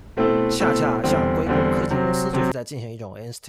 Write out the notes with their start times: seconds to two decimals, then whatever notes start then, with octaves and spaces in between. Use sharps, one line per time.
0.17 B2 A3 C4 E4 A4
0.60 B2 A3 C4 E4 A4
1.04 E2 D3 G3 C4
1.46 E2 D3 G3 C4
1.90 C3 F#3 C4
2.33 C3 F#3 C4